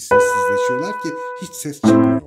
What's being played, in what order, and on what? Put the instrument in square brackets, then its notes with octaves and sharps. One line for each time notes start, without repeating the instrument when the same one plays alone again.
[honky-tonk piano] B4
A2 C4